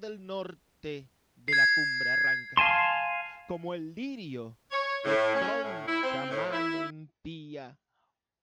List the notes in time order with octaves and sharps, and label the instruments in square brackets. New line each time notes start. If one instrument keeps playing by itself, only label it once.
[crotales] G#6 C7
[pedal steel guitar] F5 G#5 A5 C6
[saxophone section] C#5
A2
C#4
A2
E4
C4
A2
E4